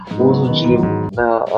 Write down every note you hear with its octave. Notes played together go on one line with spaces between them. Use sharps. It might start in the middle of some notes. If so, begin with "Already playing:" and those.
G#2
G#3 B3
F#3
D#3 B3
G#2 E3
F#3
G#2
G#3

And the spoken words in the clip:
o uso de